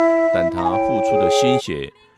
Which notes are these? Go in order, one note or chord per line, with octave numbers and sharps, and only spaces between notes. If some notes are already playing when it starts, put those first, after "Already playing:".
Already playing: E4 E5
E4
A#5
G#5
C#5 G5
G#4